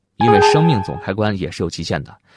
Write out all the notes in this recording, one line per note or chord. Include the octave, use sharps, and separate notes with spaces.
G#5
G#4
G5
A5
G#5